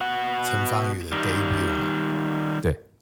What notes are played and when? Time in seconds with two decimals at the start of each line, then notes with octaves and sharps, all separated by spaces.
0.01 B2 F#5
1.12 D#3 G3